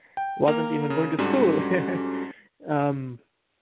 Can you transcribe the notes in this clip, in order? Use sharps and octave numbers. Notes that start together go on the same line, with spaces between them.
G5
A#3 A#4
C#3
G#2 G3 C#4 D4 F#4 A4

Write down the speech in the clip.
wasn't even going to school. um,